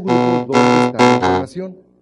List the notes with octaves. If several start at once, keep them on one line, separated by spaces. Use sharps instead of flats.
B2
B2
B2
F#2